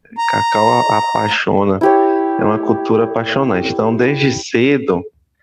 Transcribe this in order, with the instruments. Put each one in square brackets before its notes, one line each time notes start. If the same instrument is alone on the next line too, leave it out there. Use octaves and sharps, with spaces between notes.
[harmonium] A#5
[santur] E4 G4 C#5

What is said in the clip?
Cacau apaixona, é uma cultura apaixonante. Então, desde cedo,